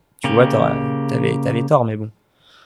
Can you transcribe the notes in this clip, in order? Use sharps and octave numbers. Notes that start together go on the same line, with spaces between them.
C#3 A#3 G4